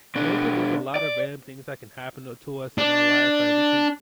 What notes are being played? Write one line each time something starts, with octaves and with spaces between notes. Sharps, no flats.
B2 D4
D5
D4